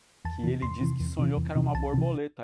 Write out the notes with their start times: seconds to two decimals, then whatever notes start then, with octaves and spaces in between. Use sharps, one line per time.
0.25 E2 A5
0.44 C3 E3
0.62 E2 C6
0.81 C3 E3
1.00 E2
1.19 C3 E3
1.37 E2
1.56 C3 E3
1.74 C2 A5
1.94 C3 E3